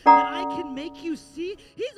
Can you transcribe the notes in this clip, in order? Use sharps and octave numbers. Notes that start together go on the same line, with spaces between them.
C#4 A4 D5 F#5 A#5 D#6